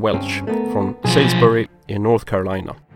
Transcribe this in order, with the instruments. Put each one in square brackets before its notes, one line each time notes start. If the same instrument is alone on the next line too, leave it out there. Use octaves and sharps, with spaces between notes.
[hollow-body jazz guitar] G2 C4 C#4
A3 B3 A#4
[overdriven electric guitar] B1 F3 [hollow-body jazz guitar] G#4